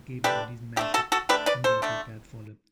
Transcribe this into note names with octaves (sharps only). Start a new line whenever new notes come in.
D3 A3 D4 G4 B4
D3 A3 D4 G4
F#4 A4
F#4 A4
D3 A3 D4 G4 B4
B4 D5
A4 C5
D3 A3 D4